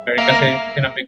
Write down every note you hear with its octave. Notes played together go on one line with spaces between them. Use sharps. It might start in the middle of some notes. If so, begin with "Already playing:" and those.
Already playing: E5
A#3 E5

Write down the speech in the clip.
pair kasi sinabi